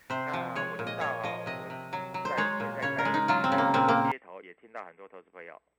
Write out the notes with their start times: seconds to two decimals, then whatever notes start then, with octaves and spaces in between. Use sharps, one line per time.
0.10 C3 C5
0.33 F3
0.55 G#3 C#5
0.79 A#2
0.87 D#5
1.01 A#2 C#5
1.23 F3 D#5
1.46 C3 D#5
1.70 C3
1.93 F#3
2.14 F#3
2.25 C5
2.37 G#3 C#5
2.60 A#2
2.82 C#3 C#5
2.98 A#4
3.05 G#3
3.14 D#4
3.28 F#3 F4
3.44 C4
3.52 C#3
3.58 A#3
3.74 A#2 C4
3.88 A#3